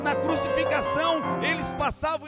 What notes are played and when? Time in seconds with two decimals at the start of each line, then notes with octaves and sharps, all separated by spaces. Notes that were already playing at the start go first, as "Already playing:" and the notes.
Already playing: G2 F3 A#3 C#4 C#5 D#5
0.09 C5
0.29 C#5
0.47 C5
0.66 C#5
0.85 C6
1.04 C#6
1.23 C2 C3 F3 C6
1.42 C6
1.61 G5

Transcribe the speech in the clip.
na crucificação eles passavam